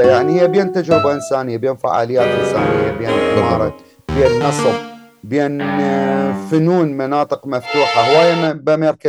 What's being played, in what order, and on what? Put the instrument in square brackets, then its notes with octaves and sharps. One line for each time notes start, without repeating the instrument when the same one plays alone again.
[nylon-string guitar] F#4
E5
[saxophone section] F#2 C#3 G3 B3 D#5
D#2 C#3 F3
F2 C4 C#4 D#4 G#4 A#4
[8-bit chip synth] D#2
A#4
D3
A#3
[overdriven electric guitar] G2
[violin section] A4 A#4 F5